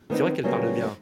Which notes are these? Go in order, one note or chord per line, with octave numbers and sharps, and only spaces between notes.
D#3 B3 C4 D#4
C#3 F#3 G3 A#3 B3